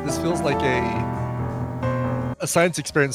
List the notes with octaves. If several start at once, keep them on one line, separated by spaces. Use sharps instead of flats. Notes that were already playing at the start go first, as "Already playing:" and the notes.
Already playing: E2 G4
F1 E4
G3 F4
E2 A4
G3
B2
B2
F1
F1
B2 C5
F1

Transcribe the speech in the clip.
This feels like a. A science experiment.